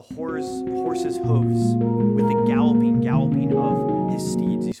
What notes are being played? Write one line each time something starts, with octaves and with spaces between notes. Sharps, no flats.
C4
F#4
C4
F#4
F4
F4
A#2
F4
G#3
A#4
G#3
A#4
A#3
A#3
A#3
C3
D#3
C#4
G#4
F#3
D#4
F#3
A#3
F#3